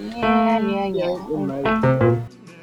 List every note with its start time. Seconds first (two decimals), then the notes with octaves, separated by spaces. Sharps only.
0.23 A3
1.66 A3
1.83 C3
2.01 A#2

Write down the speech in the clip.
yeah, yeah, Yeah, yeah. your mate. Okay. Oh,